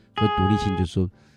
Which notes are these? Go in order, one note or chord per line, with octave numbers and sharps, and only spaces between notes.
G#4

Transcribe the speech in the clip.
所以独立性就是说。